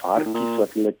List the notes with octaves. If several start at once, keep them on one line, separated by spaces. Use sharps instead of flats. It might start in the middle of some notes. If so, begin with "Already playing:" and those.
D#3
A2
A#2